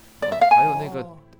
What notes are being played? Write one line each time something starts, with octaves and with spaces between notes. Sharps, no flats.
D5
E5
F5
G#5